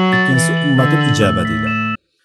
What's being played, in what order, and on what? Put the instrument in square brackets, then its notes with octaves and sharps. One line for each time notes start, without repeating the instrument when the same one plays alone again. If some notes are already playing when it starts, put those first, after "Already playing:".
Already playing: [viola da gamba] F#3 [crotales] F#7
[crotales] A6
[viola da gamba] E3 [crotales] A6
[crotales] F#7
[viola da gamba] D3 [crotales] E6
[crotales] F#7
[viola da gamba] A2 [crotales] E6
[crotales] B6
E7